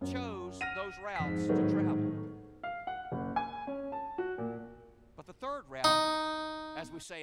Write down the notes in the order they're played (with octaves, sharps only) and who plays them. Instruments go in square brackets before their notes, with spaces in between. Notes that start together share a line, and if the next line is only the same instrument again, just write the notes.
[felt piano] F#2
[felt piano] F#5 [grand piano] F6 A#6 D#7
[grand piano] F2 B6 [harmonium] G#2
[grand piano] A2 D#3 [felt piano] F#3 A3 B3
[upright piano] F5
F#5
F#1
G#5
C#4
A5
F#4
A#2
[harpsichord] D#4